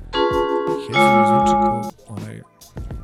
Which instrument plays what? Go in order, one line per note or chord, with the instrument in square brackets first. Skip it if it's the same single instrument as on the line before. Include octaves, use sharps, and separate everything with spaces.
[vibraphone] C#4 F4 G#4 B4 A5 C6
G#3 F4 C#5 G#5 D6 E6